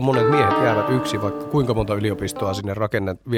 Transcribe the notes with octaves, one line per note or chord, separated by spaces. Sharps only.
D#2 A4
G4
D3 D#4
D4
D#2
D3
G1
G2 D3
C4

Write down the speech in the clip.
monet miehet jäävät yksi, vaikka kuinka monta yliopistoa sinne rakennet,